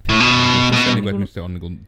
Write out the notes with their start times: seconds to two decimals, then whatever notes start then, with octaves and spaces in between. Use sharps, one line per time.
0.09 A2
0.20 B2
0.73 B2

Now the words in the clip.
Ja, niin kuin just Että niitä, se niin kuin, niin kuin- se on niin kuin